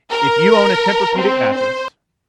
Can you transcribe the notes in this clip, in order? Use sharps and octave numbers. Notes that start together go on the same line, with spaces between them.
A#4
C4
C5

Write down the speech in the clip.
if you own a Tempur-Pedic mattress